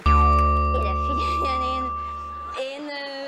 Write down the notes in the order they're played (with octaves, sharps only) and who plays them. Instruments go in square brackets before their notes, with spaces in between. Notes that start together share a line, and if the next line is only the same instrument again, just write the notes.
[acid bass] D2 [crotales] D6